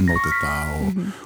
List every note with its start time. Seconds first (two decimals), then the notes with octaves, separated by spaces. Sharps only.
0.08 A#6
0.16 C#6
0.24 F6
0.32 B6